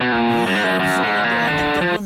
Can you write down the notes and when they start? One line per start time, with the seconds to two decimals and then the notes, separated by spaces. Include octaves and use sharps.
0.01 B2
0.12 A#2
0.46 F#2
0.55 G#2
0.64 F#2
0.79 F#2
1.03 G#2
1.24 A#2
1.47 D3
1.81 F3